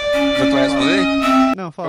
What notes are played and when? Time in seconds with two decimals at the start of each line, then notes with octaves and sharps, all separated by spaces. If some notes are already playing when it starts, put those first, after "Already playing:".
Already playing: D5
0.13 C#4
0.34 C#4
0.78 D#5
1.22 C4 E5